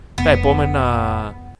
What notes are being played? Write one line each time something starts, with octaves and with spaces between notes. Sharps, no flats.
F1 B3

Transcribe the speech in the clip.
τα επόμενα